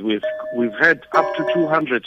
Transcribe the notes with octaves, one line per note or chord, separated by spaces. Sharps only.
D#5
F#4 D5 D#5 G5 B5 C6
D#5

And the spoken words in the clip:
We've we've had up to 200